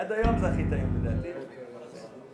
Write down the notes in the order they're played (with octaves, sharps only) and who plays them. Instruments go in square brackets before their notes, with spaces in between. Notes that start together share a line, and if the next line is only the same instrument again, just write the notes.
[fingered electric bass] G1 E2 G2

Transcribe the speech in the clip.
עד היום זה הכי טעים לדעתי.